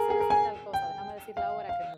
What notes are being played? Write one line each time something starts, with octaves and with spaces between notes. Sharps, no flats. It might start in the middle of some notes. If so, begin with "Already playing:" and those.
Already playing: G#4 A#4
G#4
A#4
G#5
G5
F5
F5